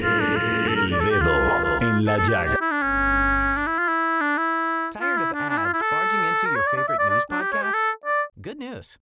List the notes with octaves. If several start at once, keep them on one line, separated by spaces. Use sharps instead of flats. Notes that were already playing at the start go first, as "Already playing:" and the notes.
F4
D4
F4
A4
A#4
D5
A4
G4
F4
F4
F4
A4
A4
G4
G4
E4
D4
C#4
D4
E4
F4
E4
D4
E4
F4
E4
D4
D4
E4
F4
E4
A4
A#4
C#5
D5
D5
E5
D5
D5
D4
G4
C#5
G4
A4
D5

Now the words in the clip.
El dedo en la llaga. Tired of ads barging into your favorite news podcasts? Good news.